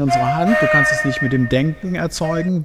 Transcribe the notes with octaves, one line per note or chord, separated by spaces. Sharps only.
F5
D#5
D#5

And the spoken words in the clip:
unserer Hand. Du kannst es nicht mit dem Denken erzeugen.